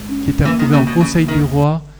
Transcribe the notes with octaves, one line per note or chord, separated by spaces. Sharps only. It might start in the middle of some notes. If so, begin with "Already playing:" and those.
Already playing: G2 G#3
C#4
G#2
E3 A#3
D#3
C#2
C#3
C#2 B2
C#3 G3
A#3
D#3
D#2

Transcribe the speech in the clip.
qui est approuvé en Conseil du Roi